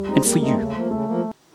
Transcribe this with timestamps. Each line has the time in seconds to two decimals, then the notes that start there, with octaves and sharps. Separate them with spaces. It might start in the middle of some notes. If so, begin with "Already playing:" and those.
Already playing: G3
0.08 G#3 C4 D#4
0.25 G3 A#3
0.41 A3 C4 D#4
0.59 C#3
0.75 F3 A#3
0.91 C#3 A3
1.08 F3 A#3